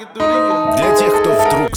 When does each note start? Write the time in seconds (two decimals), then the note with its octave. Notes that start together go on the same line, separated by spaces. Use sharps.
0.20 D#4 C6
0.35 C5
0.50 A5
0.67 E5
0.82 G#4 C6
0.98 C5
1.14 A4 A5
1.29 E5
1.39 A4
1.45 A#4 F#5